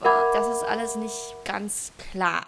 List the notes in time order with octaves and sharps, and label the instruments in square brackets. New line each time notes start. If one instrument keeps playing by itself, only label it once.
[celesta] A#4 E5 F#5 B5 D6 G#6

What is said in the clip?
war, das ist alles nicht ganz klar.